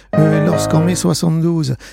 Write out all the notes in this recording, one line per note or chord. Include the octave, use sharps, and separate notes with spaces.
G#2 D#3 G#3 D#5
D5
G#1 D#5
A#4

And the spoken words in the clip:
euh, lorsqu'en mai 72,